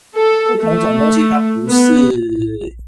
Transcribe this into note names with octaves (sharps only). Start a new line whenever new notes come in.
A4
A3
B3